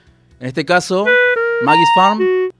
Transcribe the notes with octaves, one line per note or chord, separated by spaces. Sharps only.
B4
A#4
A#5
F#4